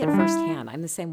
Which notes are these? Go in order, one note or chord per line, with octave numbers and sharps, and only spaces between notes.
D#3
D4
G3
E4